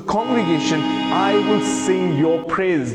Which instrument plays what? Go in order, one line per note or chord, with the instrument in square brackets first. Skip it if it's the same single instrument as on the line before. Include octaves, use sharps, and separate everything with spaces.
[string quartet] C3 D#4 G#4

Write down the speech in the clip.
congregation. I will sing your praise.